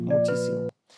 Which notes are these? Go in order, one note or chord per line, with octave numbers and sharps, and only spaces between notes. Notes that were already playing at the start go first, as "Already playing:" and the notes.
Already playing: A#2 F3 A#3 F4
D5
B4